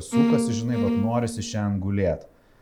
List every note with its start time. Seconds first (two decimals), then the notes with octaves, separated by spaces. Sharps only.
0.12 A#3
0.73 A#3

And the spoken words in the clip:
sukasi, žinai, vad norisi šiandien gulėti.